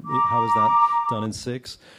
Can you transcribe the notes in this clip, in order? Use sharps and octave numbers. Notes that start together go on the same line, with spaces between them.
A#5 D6